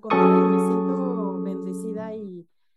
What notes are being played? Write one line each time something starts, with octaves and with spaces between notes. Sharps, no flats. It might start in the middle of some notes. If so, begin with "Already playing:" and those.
F#3 C#4 G#4 A4 C#6 D#6